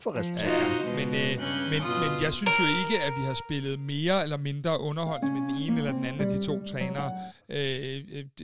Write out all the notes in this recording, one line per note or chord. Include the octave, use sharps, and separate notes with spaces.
F3
D#4 F4 F#4 C5 D#5
B2 G#3
G2 C#3 C#4 F#6 G6
B2 F4 D#6
A#4
F5
C#4
A#3
C4
G3
F#3
F#5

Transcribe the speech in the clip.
fra resultaterne. Ja, men, øh, men, men jeg synes jo ikke, at vi har spillet mere eller mindre underholdende med den ene eller den anden af de to trænere. Øh, øh